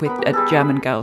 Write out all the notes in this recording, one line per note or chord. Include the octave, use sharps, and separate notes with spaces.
B3 A#4 B5
G4
G3 G#4 A4
B5